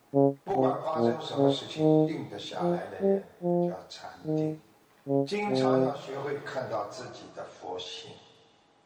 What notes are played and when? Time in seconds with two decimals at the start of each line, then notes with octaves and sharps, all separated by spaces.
0.14 C#3
0.55 C3
0.96 A#2
1.37 C#3
1.78 D#3
2.61 F3
3.02 G3
3.43 F3
4.26 D#3
5.08 C#3
5.49 C3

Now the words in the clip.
不管发生什么事情，定得下来的人叫禅定。经常要学会看到自己的佛性。